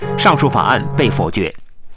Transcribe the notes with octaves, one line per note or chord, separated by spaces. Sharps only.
F#2 C#3 G#4
F#2 C#3
F#2 C#3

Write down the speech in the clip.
上述法案被否决。